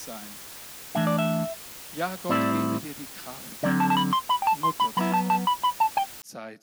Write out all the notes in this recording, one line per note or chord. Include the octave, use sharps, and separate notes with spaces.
E3 A3 D4 E5
D5
E5
A2 G3 C4 E4 D5
D3 F#3 C4 D5
A5
A5
B5
C6
B5
G5
A5
C6
B5
F#3 B3 E4 B5
A5
A5
B5
B5
A5
G5